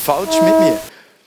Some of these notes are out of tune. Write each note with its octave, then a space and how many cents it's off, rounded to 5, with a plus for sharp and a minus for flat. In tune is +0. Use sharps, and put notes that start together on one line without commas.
E4 -45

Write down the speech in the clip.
falsch mit mir?